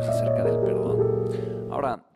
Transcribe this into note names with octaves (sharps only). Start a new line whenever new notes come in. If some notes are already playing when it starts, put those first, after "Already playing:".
Already playing: A#2 C#5 D#5
D5 E5
A#2
C#5 D#5
A#2
G#4 A#4
F#3 G4 A4
A#2 G#4
G4 A4
F#3